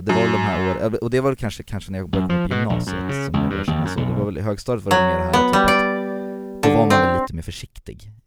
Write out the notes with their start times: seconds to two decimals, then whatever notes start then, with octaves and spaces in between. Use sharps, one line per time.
0.09 F#2
2.13 F#2
2.29 F3
2.51 B2
2.70 A#1
2.87 F#2
3.09 C#3
3.34 C#2
3.50 G2
3.67 D#2
3.85 F#2
3.97 B1
4.91 F#3
5.33 B3
5.53 G3
5.68 D5
6.63 D3
6.90 C4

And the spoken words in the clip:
Det var väl de här åren, eh, och det var väl kanske, kanske när jag började komma upp i gymnasiet som jag började känna så. Det var väl i högstadiet var det mer det här typ att då var man väl lite mer försiktig.